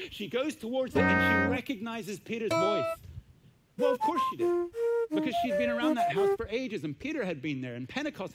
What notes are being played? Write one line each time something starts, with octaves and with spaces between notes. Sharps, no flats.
F#2 C#4 D#4 C5
E4
B4
A5
C6
F4
A#4
D#4
F5
D5
D#4
F5
G4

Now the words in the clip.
She goes towards it and she recognizes Peter's voice. Well, of course she did because she'd been around that house for ages and Peter had been there and Pentecost